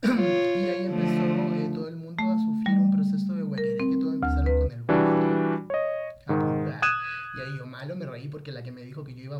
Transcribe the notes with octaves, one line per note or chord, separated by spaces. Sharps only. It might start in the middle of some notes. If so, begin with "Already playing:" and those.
F4 C#5
D3 F3 A3
A3
G3
A#4
C4
D2
B4
E3 G3 D4 F#4
C#5 D#5
G#2 D#3
D#6 F#6 G#6 D#7 E7